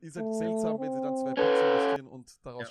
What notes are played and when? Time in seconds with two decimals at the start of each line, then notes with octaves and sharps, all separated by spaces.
0.18 A3
0.79 C4
1.37 C#4 A4 B4